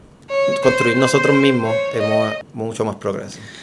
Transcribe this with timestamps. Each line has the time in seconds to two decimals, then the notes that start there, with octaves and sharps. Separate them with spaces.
0.30 C#5
0.64 C5
0.97 C5
1.65 C#5
1.99 D#5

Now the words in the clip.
construir nosotros mismos, hemos mucho más progreso.